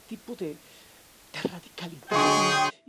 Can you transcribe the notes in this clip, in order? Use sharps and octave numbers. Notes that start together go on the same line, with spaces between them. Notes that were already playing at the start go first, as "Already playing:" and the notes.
D3 F#3 G#3 D4 G#4 G5 C#6